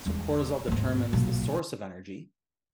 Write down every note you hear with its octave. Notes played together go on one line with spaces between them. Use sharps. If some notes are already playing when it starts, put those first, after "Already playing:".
E2 G#3
D#2 G#2
B1 A#2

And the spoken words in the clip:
So cortisol determines the source of energy